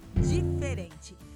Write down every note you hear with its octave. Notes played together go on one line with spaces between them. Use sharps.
F2 D3